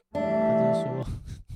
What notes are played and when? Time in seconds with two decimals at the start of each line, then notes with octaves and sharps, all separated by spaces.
0.15 E3 G3 A3 D4 E5